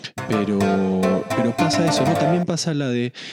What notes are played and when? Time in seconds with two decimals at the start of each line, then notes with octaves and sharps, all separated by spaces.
0.18 C3 E3
0.32 D3 F3
0.60 F3 A3
1.03 A3 C4
1.30 C4 E4
1.58 D4 F4
1.73 C4 E4
1.87 A#3 D4
1.97 A3 C4
2.05 G3 A#3
2.15 F3 A3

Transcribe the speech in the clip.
Pero, pero pasa eso, ¿no? También pasa la de,